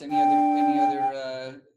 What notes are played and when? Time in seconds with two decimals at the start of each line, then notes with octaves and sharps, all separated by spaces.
0.11 D4 G5